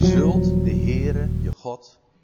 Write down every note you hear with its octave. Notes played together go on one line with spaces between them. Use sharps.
D#1 F3 F#3